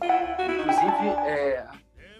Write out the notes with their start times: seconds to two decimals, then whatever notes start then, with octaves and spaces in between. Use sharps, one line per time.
0.02 F4 F5
0.09 E4 F#5
0.39 F#4
0.48 E4
0.58 D#4
0.69 E4 G5
0.78 G#5
0.84 D4
0.88 A5
0.98 D4
1.18 G#5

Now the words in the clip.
Inclusive, é, a-